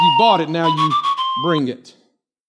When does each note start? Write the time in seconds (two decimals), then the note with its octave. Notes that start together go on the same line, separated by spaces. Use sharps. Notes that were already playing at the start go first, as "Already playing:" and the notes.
Already playing: A#5
0.64 B5
0.77 C#6
0.90 D6
1.04 C#6
1.17 C6